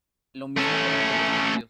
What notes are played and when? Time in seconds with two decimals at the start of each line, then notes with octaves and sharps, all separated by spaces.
0.57 A3 C#4